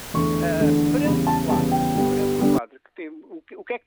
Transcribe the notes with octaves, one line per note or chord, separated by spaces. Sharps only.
E2 D3 A3 C#6
E2 D3 A3
E2 C#3 G3 B3 B5
A5
E2 C#3 G3 B3 A5
G5
G2 D3 G3 B3
D3 G3 B3